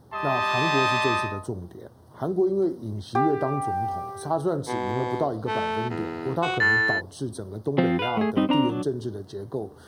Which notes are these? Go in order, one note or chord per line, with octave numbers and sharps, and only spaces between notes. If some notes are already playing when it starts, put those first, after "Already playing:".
G3 G4 D#5 A5 C6 D#6
G4
B2
A3
E2
F#4
A2 A6
F3 C4 F4
B4 F5
A3 G#4
G3 C4 D#4
C4 D4 A#5
F#3 D4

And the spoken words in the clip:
那韩国是这次的重点。韩国因为尹锡悦当总统，他虽然只赢了不到一个百分点，不过他可能导致整个东北亚的地缘政治的结构